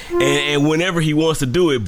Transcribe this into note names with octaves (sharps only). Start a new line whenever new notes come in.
F4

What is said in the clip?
and, and whenever he wants to do it.